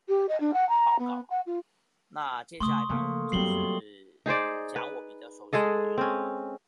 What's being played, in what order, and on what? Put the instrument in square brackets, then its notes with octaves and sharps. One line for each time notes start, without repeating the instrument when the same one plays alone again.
[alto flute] G4
D#5
D4
F#5
A#5
B3
F#5
F4
[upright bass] C#3 A3 [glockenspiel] C6 C#6 D#6
[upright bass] C#3 F3 [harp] A3 A#3
[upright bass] F#2 B3 [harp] F#3 G3 C4 [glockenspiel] C7 F#7 G7
[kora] D#4 G#4 C5 D5
B4
G#3 G#4 A4 D#5
C4 C#4